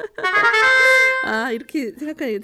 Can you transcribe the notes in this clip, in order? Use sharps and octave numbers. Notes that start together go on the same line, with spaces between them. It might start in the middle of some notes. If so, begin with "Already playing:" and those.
F#4
G#4
A#4
A4
C5